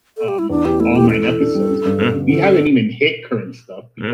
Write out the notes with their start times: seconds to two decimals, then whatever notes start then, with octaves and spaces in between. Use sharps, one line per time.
0.17 A4
0.28 G4
0.39 E4
0.49 E2 D4
0.65 E2 G4
0.80 A3 E4
0.95 E3 G4
1.10 E3 A4
1.25 E3
1.40 D4
1.55 G3
1.70 D4
1.85 G2
2.00 B3
2.15 D3
2.29 D3 A4
2.45 D3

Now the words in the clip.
um, all nine episodes. Yeah. We haven't even hit current stuff Yeah.